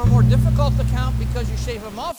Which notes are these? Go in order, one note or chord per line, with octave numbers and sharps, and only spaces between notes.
B1 A2